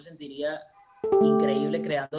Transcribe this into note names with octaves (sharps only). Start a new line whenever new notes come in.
A4
G4
A3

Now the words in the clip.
sentiría increíble creando